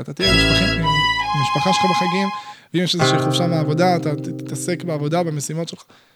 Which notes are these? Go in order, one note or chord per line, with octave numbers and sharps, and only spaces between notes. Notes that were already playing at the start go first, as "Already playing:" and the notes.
A1 E5 F6 G#6
B5
G#5 C6
C3 D#3